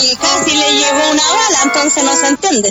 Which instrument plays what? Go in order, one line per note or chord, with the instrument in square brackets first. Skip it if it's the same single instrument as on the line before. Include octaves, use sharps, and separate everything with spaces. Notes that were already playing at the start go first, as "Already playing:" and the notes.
[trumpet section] C4 C#4 E4 E5 D6 D#6
G#4
A3 C#4 C#5 D#5 A5
C#4 B4 C6
A3 B3 D4 F5 C#6
E4 B4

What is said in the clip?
Le- casi le llegó una bala, entonces no se entiende.